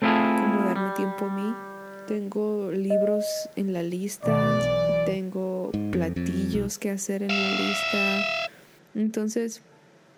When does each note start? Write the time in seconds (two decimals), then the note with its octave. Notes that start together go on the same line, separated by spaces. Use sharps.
0.02 A3 C4 E4 F4 G#4 A4
0.76 G3
2.90 D#5
4.24 D2 B2 D#3 D5
4.55 B1 E3
5.74 G#2
5.93 F2
6.16 F2
6.53 B1
7.30 E5 F5